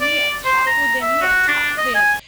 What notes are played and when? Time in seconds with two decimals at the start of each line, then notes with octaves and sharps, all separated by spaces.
0.01 D5
0.45 C5
0.67 A#5
1.02 E5
1.22 F#4
1.48 D4
1.78 D#5
1.95 G#5